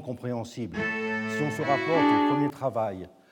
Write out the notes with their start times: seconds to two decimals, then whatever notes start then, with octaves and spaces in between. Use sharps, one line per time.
0.75 A2 A3 A4
1.60 E4 F#4
1.94 D4 G#4